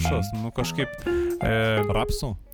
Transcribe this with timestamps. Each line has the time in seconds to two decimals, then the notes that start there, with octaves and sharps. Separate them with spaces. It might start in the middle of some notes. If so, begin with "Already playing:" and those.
0.05 F5
0.61 E2
0.80 D5
1.07 F4
1.41 F5
1.77 G#4